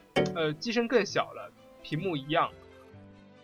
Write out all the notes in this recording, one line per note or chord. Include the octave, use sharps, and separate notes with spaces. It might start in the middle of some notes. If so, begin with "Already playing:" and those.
D3 F#3 C#4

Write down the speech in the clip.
呃，机身更小了，屏幕一样，